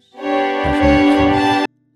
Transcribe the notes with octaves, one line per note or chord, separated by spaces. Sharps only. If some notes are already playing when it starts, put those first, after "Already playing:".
B3 D4 G4 C#5
C#5
A5